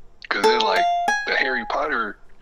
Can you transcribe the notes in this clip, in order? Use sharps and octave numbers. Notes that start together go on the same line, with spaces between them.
A4
F5
G#5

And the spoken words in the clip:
Because they're like the Harry Potter